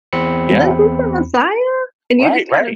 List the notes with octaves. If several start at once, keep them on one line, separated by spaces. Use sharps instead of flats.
E2 C4 B5 C#7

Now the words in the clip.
Yeah. This is the Messiah?" And you Right, just kind right.